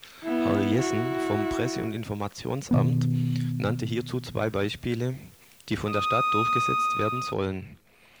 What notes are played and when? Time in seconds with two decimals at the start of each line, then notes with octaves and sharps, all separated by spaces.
0.23 B3 E4
0.79 E4 F#4
2.71 B2 D#3 B3
5.91 D#6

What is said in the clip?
Herr Jessen vom Presse- und Informationsamt nannte hierzu zwei Beispiele, die von der Stadt durchgesetzt werden sollen.